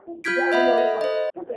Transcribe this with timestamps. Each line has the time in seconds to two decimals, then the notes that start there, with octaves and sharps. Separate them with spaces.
0.24 F4 F6 G6 G#6 B6 D7
0.52 D#5 E5 F#5 B5
0.78 A4
1.01 C5 D#5